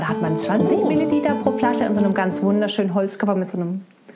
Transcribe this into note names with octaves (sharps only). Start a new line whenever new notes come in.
A3
E4
D5
A3
A3
D4
B4
A3
A3
D4
B4
A3
A3
D4
B4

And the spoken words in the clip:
Da hat man 20 oh. Milliliter pro Flasche in so einem ganz wunderschönen Holzkoffer mit so einem